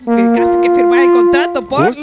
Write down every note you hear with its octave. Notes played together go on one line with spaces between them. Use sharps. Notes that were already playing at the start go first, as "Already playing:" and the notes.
A#3
F4